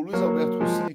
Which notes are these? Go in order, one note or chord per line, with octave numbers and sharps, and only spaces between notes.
F#3 A#3
F3 G#3